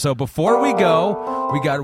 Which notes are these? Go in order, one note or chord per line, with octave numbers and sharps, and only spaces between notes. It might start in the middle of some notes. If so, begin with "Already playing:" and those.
G3 A#3 B3 C#6
A3
C4
B5